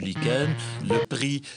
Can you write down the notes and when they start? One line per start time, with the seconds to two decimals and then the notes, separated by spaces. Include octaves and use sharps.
0.16 D#3
0.30 C#5
0.43 A#2
0.90 C2 A#4 D#5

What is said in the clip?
lichen le prix